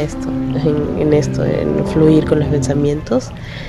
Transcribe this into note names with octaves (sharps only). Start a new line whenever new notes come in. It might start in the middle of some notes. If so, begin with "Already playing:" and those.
Already playing: E3
C4
C3
B3
F2
G3
C3
C2
C2
G3
F2
F1
F1
C3
B3